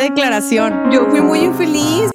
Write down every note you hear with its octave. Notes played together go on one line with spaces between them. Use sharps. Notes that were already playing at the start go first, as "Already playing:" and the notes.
Already playing: C#4
D#4
C#4
C4
G#3
F#3
C3
C3
A#2